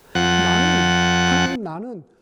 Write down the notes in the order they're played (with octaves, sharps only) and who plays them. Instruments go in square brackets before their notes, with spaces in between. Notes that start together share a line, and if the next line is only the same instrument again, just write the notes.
[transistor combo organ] F2 F#5